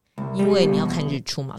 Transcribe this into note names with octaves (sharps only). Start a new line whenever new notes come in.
C2
G3
B2
E2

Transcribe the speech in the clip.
因为你要看日出嘛。